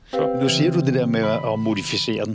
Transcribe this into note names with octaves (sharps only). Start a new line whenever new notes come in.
C4 G4 B4 F5
C#3 E3
B5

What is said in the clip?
Så. Nu siger du det der med at modificere den.